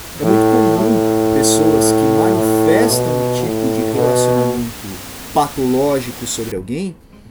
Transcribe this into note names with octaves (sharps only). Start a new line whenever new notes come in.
A2
A2
A2
B2
A2
B2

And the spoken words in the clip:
É muito comum pessoas que manifestam um tipo de relacionamento patológico sobre alguém